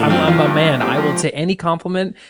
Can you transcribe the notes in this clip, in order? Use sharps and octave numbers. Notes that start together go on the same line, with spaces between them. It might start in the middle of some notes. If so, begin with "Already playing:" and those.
Already playing: A1 G2 F4 A4
C4 F4
F3 F4
G2
A1
C4 G4
F3